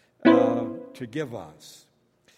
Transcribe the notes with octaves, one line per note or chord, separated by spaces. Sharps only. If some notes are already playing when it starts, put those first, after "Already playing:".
B3 C#4 E4 B4 C5